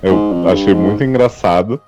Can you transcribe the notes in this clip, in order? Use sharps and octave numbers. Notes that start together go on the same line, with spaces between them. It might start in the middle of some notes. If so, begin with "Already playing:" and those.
G#2
F2
G2
G#2